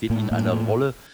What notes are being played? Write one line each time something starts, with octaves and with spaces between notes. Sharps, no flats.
A2 A#3
A2 A#3